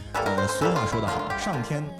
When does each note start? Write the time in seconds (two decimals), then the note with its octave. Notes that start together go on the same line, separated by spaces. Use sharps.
0.14 E3 G3 A#3 A4
0.26 A#4
0.38 C5
0.49 C5
0.61 E3 G3 A#3 A4
0.76 F4
0.92 E4
1.07 D3 F3 A#3 F4
1.19 F4
1.30 G4
1.42 G4
1.53 D3 F3 A#3 F4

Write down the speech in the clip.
呃，俗话说得好，上天